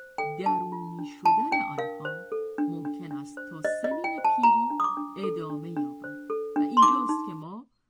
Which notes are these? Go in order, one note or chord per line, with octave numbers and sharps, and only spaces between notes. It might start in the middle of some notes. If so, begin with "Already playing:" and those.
Already playing: C5
A4 G5
D4 A5
F4
D4
F4 A5
D4 G5
A#4 F5
C5
A4
D4
D4
D4
C5
C5 D#5
D#5
F4
G5
C5
A5
F4 A#5
D4
D#6
D6
D4
A4
D4
D4
C5
A4
D4
C6
D#4 D6
D#4